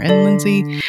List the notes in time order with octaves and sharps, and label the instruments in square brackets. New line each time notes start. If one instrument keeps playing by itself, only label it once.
[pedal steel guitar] D3 [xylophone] A4 D5 A5